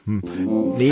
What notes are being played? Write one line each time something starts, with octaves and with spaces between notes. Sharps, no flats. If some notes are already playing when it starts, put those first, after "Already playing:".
F2
F#2
A2 C4
F#2 C4